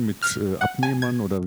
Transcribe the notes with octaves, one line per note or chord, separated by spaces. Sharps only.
F6
F#5
G#5
G#6